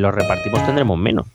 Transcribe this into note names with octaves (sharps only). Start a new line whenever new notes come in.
D#5
C#3